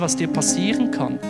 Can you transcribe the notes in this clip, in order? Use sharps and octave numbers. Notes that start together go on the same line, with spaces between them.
C4
D4
C4
D4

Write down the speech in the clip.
was dir passieren kann,